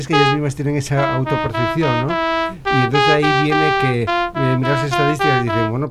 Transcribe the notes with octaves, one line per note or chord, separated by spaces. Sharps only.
G#4
E4
D#4
E4
D#4
E4
G4
G#4
G4
G4
F4
E4
E4
F4
G4
E4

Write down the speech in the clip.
es que ellas mismas tienen esa autopercepción, ¿no? Y entonces de ahí viene que eh, miras estadísticas y dicen, bueno,